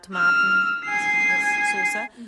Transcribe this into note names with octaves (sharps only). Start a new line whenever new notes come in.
E6 F6
G#5 C7